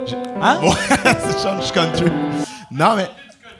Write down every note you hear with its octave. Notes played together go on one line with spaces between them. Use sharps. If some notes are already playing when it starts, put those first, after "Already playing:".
Already playing: B3 C4
B3
G3
E4
G4
C4
B3
E3
D3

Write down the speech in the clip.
Hein? Ouais, c'est Change Country. Non, mais.